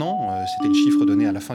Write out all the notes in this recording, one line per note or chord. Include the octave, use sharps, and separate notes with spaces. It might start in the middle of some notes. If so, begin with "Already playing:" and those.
F#5
D4